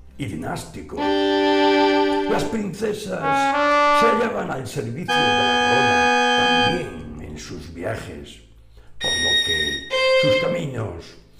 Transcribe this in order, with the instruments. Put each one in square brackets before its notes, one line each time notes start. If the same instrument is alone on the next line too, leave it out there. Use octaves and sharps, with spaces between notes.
[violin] D4 G4
[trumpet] C#4
D4
[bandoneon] B3 G#5 G6
[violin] A#6
C5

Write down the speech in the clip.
y dinásticos. Las princesas se hallaban al servicio de la corona también en sus viajes, por lo que sus caminos